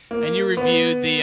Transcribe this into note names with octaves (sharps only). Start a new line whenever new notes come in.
A#3
B3